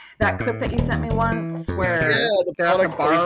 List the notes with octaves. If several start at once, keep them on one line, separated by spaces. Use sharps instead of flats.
F#2
A2
D#1
D#2
F#1
E3
F2
A#2
B2